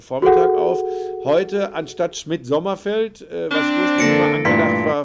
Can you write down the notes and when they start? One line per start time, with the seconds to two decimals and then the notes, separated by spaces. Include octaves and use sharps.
0.22 F#4 G#4 A4 F#5
3.52 C4 D4
3.98 D3 A#3 A4 A#6 C#7 D7
4.45 G2 A#2 E3 A3 C6 B6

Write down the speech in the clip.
Vormittag auf. Heute anstatt Schmidt-Sommerfeld, äh, was ursprünglich mal angedacht war,